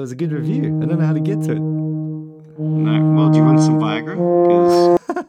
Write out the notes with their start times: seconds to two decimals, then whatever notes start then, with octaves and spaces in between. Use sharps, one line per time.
0.21 D#3
2.58 D#3
4.17 F3